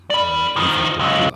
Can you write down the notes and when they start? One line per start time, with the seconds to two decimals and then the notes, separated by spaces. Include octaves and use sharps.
0.10 D5 B5
0.56 D#3 F3
0.99 C#2 F#3